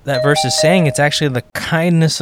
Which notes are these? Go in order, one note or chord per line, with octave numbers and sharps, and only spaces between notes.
D#5
G5
D#5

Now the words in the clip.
that verse is saying, it's actually the kindness